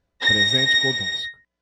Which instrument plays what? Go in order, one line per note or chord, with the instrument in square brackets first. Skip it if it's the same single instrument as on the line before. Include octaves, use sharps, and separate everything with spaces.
[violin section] A#6